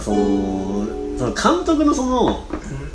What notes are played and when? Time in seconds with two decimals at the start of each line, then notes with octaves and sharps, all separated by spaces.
0.10 A3 D4 F#4 G#4 F#5